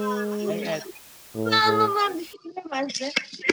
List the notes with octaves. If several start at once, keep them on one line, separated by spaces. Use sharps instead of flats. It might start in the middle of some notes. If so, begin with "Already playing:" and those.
Already playing: G#3
A2
A2